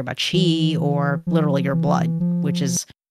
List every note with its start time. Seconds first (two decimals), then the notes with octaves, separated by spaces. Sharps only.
0.33 E3
1.27 F3
1.73 E3
1.87 F3
2.00 E3
2.20 F3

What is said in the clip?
about chi, or literally your blood, which is